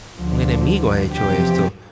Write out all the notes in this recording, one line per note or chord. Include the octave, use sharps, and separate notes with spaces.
D2 D3 F3
E2 C3 F3 G4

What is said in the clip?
un enemigo ha hecho esto.